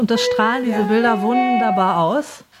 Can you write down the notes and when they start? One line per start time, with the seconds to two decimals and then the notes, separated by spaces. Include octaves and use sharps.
0.15 B4
0.44 B4
0.72 G#4
1.01 F#4
1.30 F#4